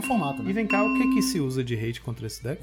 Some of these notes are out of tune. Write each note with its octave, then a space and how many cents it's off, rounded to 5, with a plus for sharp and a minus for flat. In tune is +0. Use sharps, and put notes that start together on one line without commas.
C4 +20
C4 +5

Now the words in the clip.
o formato, né? E vem cá, o que que se usa de hate contra esse deck?